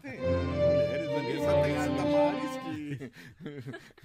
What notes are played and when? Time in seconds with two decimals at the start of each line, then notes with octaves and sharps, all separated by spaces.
0.19 F2 C3 C5
0.49 D5
1.09 A#4
1.39 F2 D3 D4
1.70 C4
2.00 D4
2.30 C4